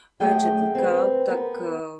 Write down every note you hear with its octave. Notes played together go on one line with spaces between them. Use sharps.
F#2 A3 G#4 G5
C4 B4
B3 A#4